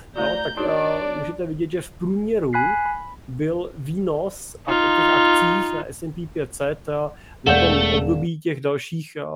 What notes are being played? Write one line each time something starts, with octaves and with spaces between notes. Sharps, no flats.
A3 E4 F#4 D5 A#5 G6
D4 D#4 F#4 C#5 D5
G#5 B5 F#6 B6 C7
B5
D#4 F4
E1 A3 D5 F5 F#5 G6 E7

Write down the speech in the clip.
jo, tak uh, můžete vidět, že v průměru byl výnos těch akcích na S&P 500 na tom období těch dalších